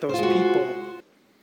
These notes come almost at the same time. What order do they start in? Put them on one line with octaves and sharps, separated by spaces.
C5 F4 G#3 F#4